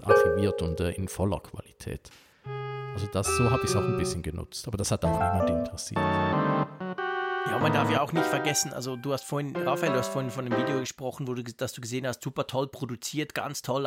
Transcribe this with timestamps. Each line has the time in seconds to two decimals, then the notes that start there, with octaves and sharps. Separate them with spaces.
0.09 G#4 A#4 C5 C#5 G#5
2.46 C3 G#4
3.26 E2 G4 E6
3.68 C3 F#3 D#6 E6
5.05 E3 A3 C5 E5
5.21 F5 G5 E6
5.40 B3 D5
5.96 F#2 D#3 A3 C#5 A5
6.33 D3 D#3 G3 A3 C4
6.81 F#3
6.98 F#4 G4
7.61 A2 D#3 A#3 B3
8.16 D#4 F#4 G4 B4 F5
8.46 G5
9.55 F3 C5
9.85 G3 C#5 E5
10.51 A2 C4 D#4 G4